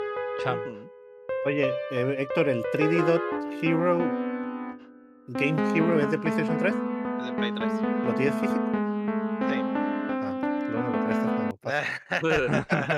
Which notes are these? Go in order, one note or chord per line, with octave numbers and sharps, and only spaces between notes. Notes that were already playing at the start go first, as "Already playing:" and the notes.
Already playing: G#4 B4
B4
B4
C5
D5
D5
C5
B4
G#4
F4
D4
C4
B3
C4
G#3
A3
G#3
A3
B3
B3
B3
G#3
A3
B3
A3
A3
B3
A3
G#3
A3
C4
D4
C4
D4
B3
A3
A3
B3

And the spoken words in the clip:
Cham. Oye, eh, Héctor, ¿el 3D Dot Hero Game Hero es de PlayStation 3? Es del Play 3. ¿Lo tienes físico? Sí. Luego me lo prestas como pasa.